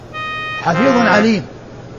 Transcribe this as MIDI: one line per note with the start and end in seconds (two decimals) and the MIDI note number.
0.13 0.60 75
0.73 1.21 53
0.73 1.21 60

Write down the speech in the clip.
حفيظ عليم.